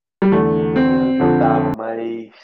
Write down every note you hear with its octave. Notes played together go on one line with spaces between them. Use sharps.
G3
E2 D3 A3
C4
F2 D3